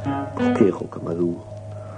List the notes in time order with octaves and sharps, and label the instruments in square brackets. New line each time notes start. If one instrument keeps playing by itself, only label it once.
[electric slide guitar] C#3
B3